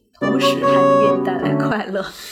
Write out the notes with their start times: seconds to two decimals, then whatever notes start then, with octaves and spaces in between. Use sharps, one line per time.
0.21 C#3 G3 B3 F#4 B4 D5
0.41 C#5
0.62 C#3 G3 B3 F#4 B4 C#5
1.02 C#3 G3 B3 F#4 B4
1.42 D3 F#3 A3 C#4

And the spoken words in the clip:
同时还能给你带来快乐。